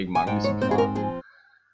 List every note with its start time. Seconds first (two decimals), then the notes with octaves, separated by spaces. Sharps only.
0.15 G#5
0.27 G#2 G5
0.44 C#5
0.61 C4 C5
0.71 G#4
0.78 A#4
0.95 F3 G#4